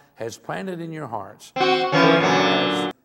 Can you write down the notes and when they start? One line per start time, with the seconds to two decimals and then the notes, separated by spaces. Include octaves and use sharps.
1.56 C4 F#4
1.92 E3 F3 C#4
2.20 A#2 D3 F#3